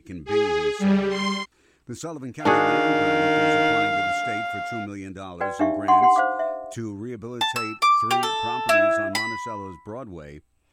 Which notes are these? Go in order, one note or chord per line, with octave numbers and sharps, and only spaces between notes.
G#4
G3
C6
D#3 D4 F#4 G#4 F5
F#4 B4 D5 G5
D4 D#4 G4 E5 F5 C#6
F#5 C6 C#6
G4 F#5 C6
C5 F5 D6
E5
A5
E6
D6
G4
A4
E4
B5